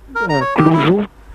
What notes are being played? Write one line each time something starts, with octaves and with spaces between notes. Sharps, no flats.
A#4
A#5
C#5
G4
E4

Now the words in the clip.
uh, Clujul,